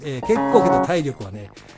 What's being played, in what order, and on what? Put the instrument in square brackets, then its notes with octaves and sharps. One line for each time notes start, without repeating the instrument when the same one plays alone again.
[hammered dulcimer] A#5
C#3
F#3
F#4